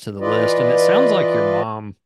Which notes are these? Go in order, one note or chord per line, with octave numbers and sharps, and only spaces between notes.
E3 F4 B4 D5 D#5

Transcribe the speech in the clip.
to the list and it sounds like your mom